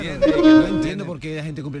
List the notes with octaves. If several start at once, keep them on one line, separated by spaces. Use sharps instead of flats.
C#5
D#4
A#4
F4
D#4